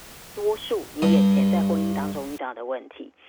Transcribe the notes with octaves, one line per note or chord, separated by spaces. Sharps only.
G2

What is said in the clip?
多数你眼前在婚姻当中遇到的问题，